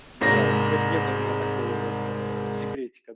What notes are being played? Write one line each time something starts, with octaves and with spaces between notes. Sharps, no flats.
C2 G#2 A#3 A#6